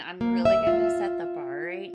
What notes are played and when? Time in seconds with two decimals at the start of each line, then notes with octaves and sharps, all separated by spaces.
0.21 A#3
0.45 E5
0.67 F4